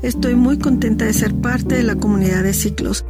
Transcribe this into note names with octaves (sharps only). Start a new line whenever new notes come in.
F#3 A3 D4
E3 G3 A#3 D4
C3 D#3 G3 A#3 C#4
D#3 G3 C4 D#4 F#4
G2 D#3 G#3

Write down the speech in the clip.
Estoy muy contenta de ser parte de la comunidad de ciclos.